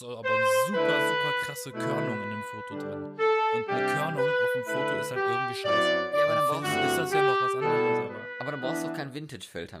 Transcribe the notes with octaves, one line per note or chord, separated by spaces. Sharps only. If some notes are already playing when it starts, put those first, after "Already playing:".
C5
D3 A3 E4 B4
B2 A3 E4 B4
D3 G3 D4
A4
C3 G3 D4 G4
B4
D3 A3 E4 B4
G4
F#2 F#3 C4 E4 D5
D5
G2 D3 A3 C4 E4 F#4
G4
B2 G3 B3 E4 A4
B4
E3 B3 D4